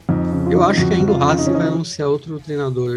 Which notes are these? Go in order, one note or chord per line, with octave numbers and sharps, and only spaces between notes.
F2 D#4
C#3
F4
F3 D#4
F2 F#4
F2
F4
C#3
D#4
F3 C#4
D#4